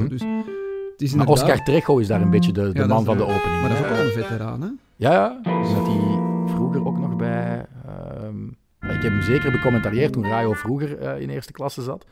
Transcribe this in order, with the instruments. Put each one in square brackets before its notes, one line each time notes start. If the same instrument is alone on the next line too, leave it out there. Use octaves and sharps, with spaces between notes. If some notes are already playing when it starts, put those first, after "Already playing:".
[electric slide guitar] A3
G4
C#3
A5
F3
[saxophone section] G2
G#4
G2
A#4
G3
[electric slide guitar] F3 G3 A#3 E4 A4 B4
[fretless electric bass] G1 D#2 B2 [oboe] F4
[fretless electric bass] C3 G#3
[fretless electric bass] G3 [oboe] A#5
[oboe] D4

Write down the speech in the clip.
Mhm. Dus het is Maar inderdaad... Oscar Trejo is daar een beetje de, man van de man. opening. Maar dat is ook al een veteraan, hè? Ja. Ik denk dat hij vroeger ook nog bij... ehm, ik heb hem zeker becommentarieerd toen Rayo vroeger eh, in eerste klasse zat.